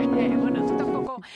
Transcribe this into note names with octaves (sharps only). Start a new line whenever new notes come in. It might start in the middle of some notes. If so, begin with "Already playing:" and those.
Already playing: A#1 A#2 A#3 B3 C#4
A#1 B3
C#4
F3
G#4
F#4
F#4